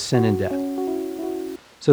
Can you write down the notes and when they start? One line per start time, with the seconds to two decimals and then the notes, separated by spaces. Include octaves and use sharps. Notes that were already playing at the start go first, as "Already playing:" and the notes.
0.14 F#4
0.51 C#4
0.78 F#4
0.88 E4
1.19 E4
1.23 F#4